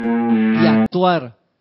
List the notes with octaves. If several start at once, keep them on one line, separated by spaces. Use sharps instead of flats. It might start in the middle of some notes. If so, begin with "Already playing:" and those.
Already playing: A#2
A2
A2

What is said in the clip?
y actuar.